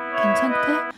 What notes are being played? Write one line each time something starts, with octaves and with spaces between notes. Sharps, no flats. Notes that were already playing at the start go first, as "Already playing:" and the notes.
Already playing: B3 E4
C#5 E5
B4 D#5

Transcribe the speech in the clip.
괜찮대?